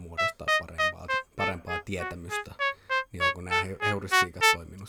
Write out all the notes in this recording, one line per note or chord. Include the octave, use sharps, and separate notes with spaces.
E5
D#5
D#5
C5
A4
G#4
F#4
G#4
C#5
C5
C#5
A4
G#4
F#4
A4